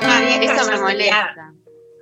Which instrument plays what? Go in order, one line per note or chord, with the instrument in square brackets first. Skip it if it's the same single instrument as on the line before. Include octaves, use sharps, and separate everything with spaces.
[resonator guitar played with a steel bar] A3 C4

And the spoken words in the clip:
una vieja Eso me molesta.